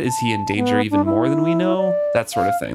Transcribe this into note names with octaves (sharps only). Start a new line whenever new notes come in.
A5
B3
D4
E4
D5
F5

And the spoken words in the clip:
Is he in danger even more than we know? That sort of thing.